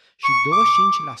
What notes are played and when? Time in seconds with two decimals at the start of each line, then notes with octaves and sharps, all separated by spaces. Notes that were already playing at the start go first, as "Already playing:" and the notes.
0.24 C#6
0.53 D6